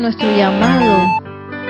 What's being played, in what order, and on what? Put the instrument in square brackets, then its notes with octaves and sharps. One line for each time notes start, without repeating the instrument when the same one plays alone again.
[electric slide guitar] D4 C5
[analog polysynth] A#1 F3 G#6
[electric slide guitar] A5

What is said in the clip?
nuestro llamado